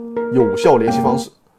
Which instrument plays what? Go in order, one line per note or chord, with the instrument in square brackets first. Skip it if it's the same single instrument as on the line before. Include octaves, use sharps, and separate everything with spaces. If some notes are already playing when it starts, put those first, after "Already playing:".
Already playing: [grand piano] A#3
[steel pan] A#4
A#4
A#4
[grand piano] A#3 [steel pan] G5
[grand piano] A#3